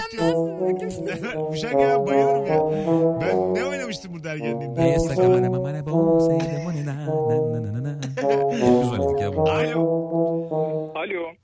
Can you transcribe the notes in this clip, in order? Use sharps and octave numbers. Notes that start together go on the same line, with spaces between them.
E3
F#3
E3
D#3
C#3
C#3
D#3
E3
F#2
A#2
E3
F#3
E3
D#3
C#3
B2
C#3
D#3
E3
E3
D#3